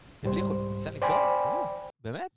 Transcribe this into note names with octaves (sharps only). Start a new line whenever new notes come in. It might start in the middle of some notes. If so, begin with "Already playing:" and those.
C2 G#2 G3 C5
C5 D5 G5 G#5 B5